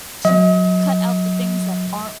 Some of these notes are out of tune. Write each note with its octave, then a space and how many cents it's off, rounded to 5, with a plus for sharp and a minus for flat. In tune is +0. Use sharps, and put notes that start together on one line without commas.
F#3 -20 D#5 +40